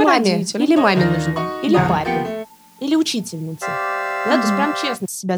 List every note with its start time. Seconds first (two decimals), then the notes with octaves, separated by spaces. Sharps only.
0.75 G#3 C#5 D#5
0.96 D#2 D#3 D4 F4 A#6
1.36 D#4 F#4 C#6
1.74 A#1 E2 G#4 A#5 D#6
2.05 F3 A#3 B3 G4 G5 C#7
2.25 A3
3.62 G4 C5 D5 E5 F5 E6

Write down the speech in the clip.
маме, или маме нужны, или да. папе, или учительнице. Да, то есть прям честно себя